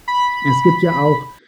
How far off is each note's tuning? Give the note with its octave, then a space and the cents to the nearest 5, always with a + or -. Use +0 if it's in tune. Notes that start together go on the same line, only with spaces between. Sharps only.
B5 -5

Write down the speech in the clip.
Es gibt ja auch,